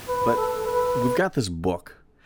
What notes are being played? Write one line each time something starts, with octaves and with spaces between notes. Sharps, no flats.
B4
A4
B4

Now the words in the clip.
But we've got this book